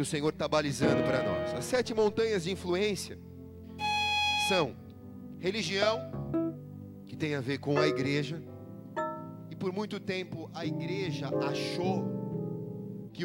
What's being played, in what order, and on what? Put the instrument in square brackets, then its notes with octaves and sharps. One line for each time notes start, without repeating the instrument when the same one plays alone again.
[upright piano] A#2 D#3 B3 [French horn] D#5
[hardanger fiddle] G#5
[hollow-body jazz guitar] E5
C#2
E4
[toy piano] F#4 A#4 B4 D#5 D#6
E4 D#5 E6
[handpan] C#3 E3 D4 D#4 G4
D3 C#4
D#4 F#4 G#4 C5 D5
B2 F#3 G3 D4 A4
E3 G#4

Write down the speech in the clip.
o Senhor está balizando para nós. As sete montanhas de influência são religião, que tem a ver com a igreja, e por muito tempo a igreja achou que